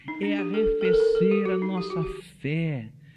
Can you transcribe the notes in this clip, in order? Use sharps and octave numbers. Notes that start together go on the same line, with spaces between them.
D#4
D4
G4
A4
A4
A#4
A4
A#4
A4
G4
F#4
D#4
G4
F#4
G4